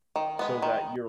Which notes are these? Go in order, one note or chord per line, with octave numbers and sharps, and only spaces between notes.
D#3
G#3 B3
D#3